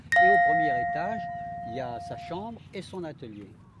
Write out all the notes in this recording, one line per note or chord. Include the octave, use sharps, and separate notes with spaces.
F5 A#6